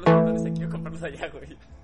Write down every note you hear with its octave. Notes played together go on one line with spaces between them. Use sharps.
E3 A3